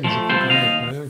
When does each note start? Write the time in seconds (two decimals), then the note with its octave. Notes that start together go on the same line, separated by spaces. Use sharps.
0.04 F3 A3
0.29 C3 G3 C4 E4 F4 C5
0.50 D#2 D#5 F5